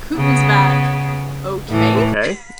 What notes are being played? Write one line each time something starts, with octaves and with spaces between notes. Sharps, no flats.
C#3 B3
A2 E3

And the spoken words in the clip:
Putin's back. Okay. okay.